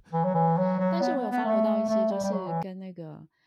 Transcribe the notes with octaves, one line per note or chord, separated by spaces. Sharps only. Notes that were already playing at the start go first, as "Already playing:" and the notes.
E3
F#3
E3
F#3
F#3
B3
B3
B3
A3
A3
G3
G3
F#3
E3